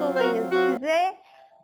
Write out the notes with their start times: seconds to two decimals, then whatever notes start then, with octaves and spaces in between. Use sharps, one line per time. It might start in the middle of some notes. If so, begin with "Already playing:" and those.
Already playing: F#3 C4 F4
0.16 C5
0.20 F#4 A#4
0.51 F#3 C4 F4 F#4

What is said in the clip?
dolayı size